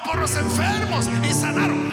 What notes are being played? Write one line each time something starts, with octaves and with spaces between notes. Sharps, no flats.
F2 B2
F#2
G2
G3 A#3
F#2
F2 B2
A#2
G3 A#3
A#2
A2 D3
F#3 A3 D4